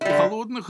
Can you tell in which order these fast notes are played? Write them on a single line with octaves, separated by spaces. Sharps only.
E4 G3 D3